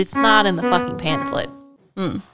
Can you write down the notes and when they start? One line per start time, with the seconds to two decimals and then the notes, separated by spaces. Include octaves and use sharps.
0.15 C#4
0.62 B3
1.09 C#4